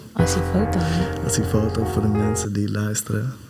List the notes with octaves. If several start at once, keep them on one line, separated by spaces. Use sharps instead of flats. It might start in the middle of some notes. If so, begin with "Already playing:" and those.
F1 B4
D#2
F1 A#4
A#4
F1
G#4
D#2 F#4
G#4
A#4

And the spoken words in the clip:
als die foto... Asifoto voor de mensen die luisteren.